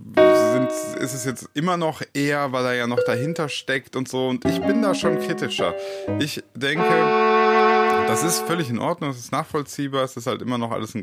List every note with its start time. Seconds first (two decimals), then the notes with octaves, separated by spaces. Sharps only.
0.17 D#4 F#4
2.97 B4
4.45 F3 C#4 G4 E5
4.61 G#3 C#4 D#5 F5
5.02 G#3 F#4 B4 C#5
5.58 G4 D5 F5
6.07 G#2 D#4 B4
6.76 A3 F#4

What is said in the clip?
sind, ist es jetzt immer noch eher, weil er ja noch dahinter steckt und so. Und ich bin da schon kritischer. Ich denke, das ist völlig in Ordnung, es ist nachvollziehbar, es ist halt immer noch alles ein